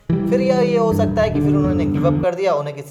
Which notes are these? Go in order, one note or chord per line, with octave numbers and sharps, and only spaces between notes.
E3 G3
G2
D#1
D3
E2 G2
E2 D3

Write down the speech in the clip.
फिर यह ये हो सकता है कि फिर उन्होंने गिव अप कर दिया, उन्हें किसी